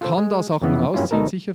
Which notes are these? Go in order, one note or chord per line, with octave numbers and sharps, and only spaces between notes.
F4 A4 C5
G#3
F2 C#3 E3 B3
G2 F#3 A#3 C#4 E4 F4
D2 B2 D#4 A4 A#4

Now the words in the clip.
kann da Sachen rausziehen, sicher